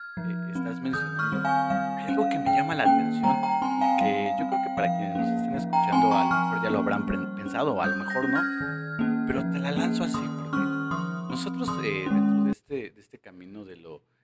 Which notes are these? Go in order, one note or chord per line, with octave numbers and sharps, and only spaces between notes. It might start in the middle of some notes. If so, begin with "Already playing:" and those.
Already playing: F6 G#6
F3
C4
D#3 D#6 G6
C#6 F6
G3 C4
F5 G#5
G3 F5
C#4
F5
D#3 G5
A#3 C#4 G5
G3 G5 A#5
G5 A#5
C4 G#5 C6
F5 G#5
G3 F5
F5
C4
G5
F3 F5
A#3 C#4
F3
G5 A#5
C4 G#5 C6
A#5 C#6
F3 C#6 F6
A#3 C#4
G3
C#4
G3 D#6 G6
G6 A#6
C#4
F6 G#6
D#3
A#3 C#4
F3
A#3 C#4
D#3 C6 D#6
G3 C#4 C#6 F6
F3 C6 D#6
C4
D#3 C6 D#6
G#3 C#4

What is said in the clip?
eh, estás mencionando, hay algo que me llama la atención y que yo creo que para quienes nos están escuchando a lo mejor ya lo habrán pensado a lo mejor no, pero te la lanzo así, Jorge. Nosotros eh, dentro de este, de este camino de lo